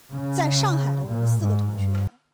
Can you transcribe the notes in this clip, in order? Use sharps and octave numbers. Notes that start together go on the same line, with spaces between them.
C#3
A#2
G#2
G2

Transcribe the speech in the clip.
在上海的我们四个同学，